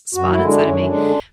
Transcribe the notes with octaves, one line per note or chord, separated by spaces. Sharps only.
F#2 F#4
E4
D3 G#3
D4
F#2 C#4
D3 G#3 D4